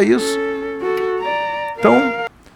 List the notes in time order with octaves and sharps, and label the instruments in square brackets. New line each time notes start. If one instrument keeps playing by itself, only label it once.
[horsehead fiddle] C#4 A4
F#4 A4
D5 A#5
A#4 F5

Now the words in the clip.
isso. Então,